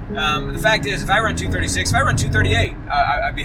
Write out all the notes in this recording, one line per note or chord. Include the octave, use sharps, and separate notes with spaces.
G#3
C#3
E3
C#3
G#3
E2
F#2
F#2
F#1
F#1
F#2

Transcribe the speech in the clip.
Um, the fact is, if I run 236, if I run 238, I, I'd be